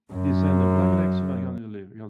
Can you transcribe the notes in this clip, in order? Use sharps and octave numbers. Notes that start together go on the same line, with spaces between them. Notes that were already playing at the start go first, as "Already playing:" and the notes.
F#2